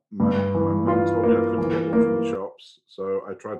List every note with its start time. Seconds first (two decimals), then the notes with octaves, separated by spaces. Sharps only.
0.20 G2
0.55 E3
0.88 F4
1.24 A#3
1.58 E3
1.93 A#3